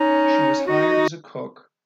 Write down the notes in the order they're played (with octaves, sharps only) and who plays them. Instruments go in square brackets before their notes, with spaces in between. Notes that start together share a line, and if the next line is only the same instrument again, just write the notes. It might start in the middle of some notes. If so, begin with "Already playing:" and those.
Already playing: [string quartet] C#4 [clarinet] D#4
[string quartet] D#4 [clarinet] F#4